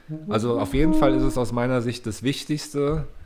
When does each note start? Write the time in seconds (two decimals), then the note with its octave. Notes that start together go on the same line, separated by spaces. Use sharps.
0.08 D#3
0.26 G#3
0.53 C#4
0.79 D#4